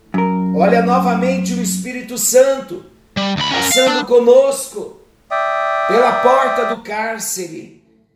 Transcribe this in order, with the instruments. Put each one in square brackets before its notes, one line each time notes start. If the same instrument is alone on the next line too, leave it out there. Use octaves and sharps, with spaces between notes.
[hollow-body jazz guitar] F#2 A#4
[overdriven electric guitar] G3
D2 B5
C#4 A#4
F5
D4
[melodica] D5 E5 G5 D#6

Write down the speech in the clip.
Olha novamente o Espírito Santo passando conosco pela porta do cárcere.